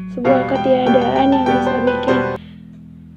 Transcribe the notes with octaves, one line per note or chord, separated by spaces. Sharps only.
B2 G3 B3 F5
G5
B2 G3 B3 G5
G5
G5
A5
B2 G3 B3 G5
C5
B4
B2 G3 B3 C5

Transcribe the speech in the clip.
sebuah ketiadaan yang bisa bikin